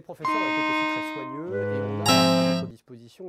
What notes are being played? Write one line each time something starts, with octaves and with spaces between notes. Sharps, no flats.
D#4 C6
G#2 B4
F3 C4 E5 G#5 A#5